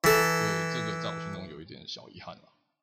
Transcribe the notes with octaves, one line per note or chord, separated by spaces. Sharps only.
E3 A4